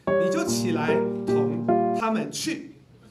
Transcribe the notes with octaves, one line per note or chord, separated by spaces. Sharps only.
G3 C#5
A#2
G3 A#4
A#2 G4
G3 F4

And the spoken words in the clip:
你就起来同他们去。”